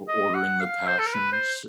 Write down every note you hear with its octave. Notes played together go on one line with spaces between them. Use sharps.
D#5
F#5
F5
C5
A4
A#4
B4
C5